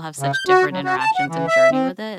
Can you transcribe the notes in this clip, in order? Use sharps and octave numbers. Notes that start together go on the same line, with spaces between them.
C#3
G6
F#4
F#3
F#4
A5
F#5
E3
E5
C4